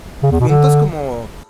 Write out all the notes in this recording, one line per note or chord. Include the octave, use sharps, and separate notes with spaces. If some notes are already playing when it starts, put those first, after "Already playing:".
C#3
E2
B2
D3